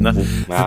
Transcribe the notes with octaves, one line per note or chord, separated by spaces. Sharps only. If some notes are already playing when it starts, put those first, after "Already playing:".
Already playing: B1 A2 F3 A3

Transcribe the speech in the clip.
Ne? Ja.